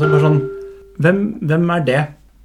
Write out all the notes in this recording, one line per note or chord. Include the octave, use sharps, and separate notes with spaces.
G4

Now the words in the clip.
så er det bare sånn Hvem, hvem er det?